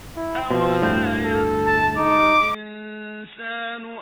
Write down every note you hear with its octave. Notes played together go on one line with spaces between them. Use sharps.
E4
B2 F3
G1 D2 A2
A4
A5
D#4 D6